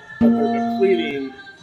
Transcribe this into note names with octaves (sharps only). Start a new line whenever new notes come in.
A#3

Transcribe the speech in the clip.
but they're depleting